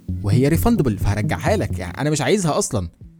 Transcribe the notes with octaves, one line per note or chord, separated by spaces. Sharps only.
F#2
D#3
F#2
D#3
F#2
D#3
F#2
F#2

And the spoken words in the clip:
وهي refundable فهرجعها لك. يعني أنا مش عايزها أصلا.